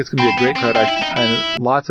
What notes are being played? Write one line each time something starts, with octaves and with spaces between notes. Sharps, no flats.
C4 G5 B5
B3
C4
C4 E5 G5
E4
D#4
E4